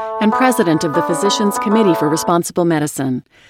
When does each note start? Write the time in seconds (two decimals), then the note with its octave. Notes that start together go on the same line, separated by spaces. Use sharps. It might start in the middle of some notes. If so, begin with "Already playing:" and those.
Already playing: A3
0.32 B3
0.94 D4
1.09 C#4
1.25 B3
1.56 B3
1.71 A3
1.87 A3